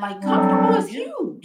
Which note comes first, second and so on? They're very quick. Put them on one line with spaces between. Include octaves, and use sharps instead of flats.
G3 D4 C4 A4 F#3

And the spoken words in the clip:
Like comfortable is huge.